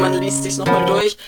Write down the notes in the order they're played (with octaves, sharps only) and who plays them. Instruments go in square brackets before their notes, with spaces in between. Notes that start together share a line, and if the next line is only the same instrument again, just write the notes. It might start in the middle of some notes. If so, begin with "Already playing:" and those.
Already playing: [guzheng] C#3 [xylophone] G#4 D#5 A#5 F6
[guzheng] F3 [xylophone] A#4 C#5 F#5 B5